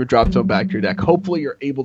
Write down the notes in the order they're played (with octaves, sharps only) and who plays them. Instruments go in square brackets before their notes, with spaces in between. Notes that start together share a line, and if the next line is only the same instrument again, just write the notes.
[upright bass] F#3 G3